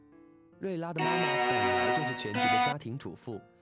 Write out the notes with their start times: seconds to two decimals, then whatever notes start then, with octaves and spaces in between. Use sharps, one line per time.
0.99 B3 F#4 A#5
2.35 B3 F5 F#5